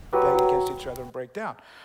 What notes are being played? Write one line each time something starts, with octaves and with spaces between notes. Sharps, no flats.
F#3 G4 B4
F#3